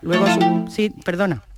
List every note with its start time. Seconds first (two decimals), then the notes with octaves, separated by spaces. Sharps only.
0.13 F3 A3 E4 A4 C#5
0.26 F4 A4
0.41 G4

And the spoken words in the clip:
Luego su... Sí, perdona.